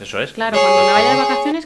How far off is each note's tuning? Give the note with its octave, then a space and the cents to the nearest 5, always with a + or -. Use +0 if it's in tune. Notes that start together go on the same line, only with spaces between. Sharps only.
G#4 +0 C#5 +0